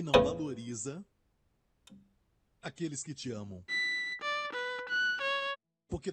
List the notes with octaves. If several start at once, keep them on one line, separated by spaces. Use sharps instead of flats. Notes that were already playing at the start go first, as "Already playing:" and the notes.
E2 A2 C#3 B3
B6
D5
B4
F#6
C#5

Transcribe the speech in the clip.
não valoriza aqueles que te amam. Porque